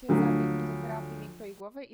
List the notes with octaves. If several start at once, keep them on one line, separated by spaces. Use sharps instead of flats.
D2 F3 F#3